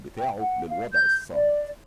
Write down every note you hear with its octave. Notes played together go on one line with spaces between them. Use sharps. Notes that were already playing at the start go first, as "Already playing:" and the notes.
G5
F#5
F5
G6
D5